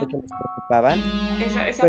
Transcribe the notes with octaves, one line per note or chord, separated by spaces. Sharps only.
C4
F#5 C#6 E6
A1 G3 G#3 F4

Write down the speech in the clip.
les preocupaban. Esa, esa